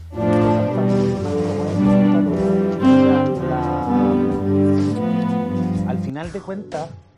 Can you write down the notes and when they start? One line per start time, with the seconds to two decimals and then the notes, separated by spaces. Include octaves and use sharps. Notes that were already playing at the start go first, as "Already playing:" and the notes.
0.16 A2 F3 D4
0.70 B2 G3
1.22 G2 D3 F3
1.75 B2 G3 D4
2.29 F2 E3 G3
2.82 G2 D3 G3 C4
3.36 E2 D3 F3
3.88 F2 D3 G3 B3
4.41 G2 D3 G3
4.94 A2 F3 B3
5.48 G2 F3